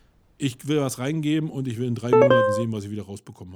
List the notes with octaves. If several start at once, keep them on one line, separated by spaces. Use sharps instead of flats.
A4
C#5
C5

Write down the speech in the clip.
Ich will was reingeben und ich will in drei Monaten sehen, was ich wieder rausbekommen